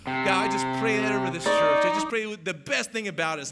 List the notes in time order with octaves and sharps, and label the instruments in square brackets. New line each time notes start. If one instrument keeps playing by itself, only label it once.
[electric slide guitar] C3
[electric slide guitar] D#4 [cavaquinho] D5 C#6